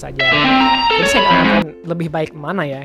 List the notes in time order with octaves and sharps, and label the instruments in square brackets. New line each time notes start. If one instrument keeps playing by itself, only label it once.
[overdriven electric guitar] E5
D3
C4
A#5
A#5
A4
C#5
B5
F2
G#2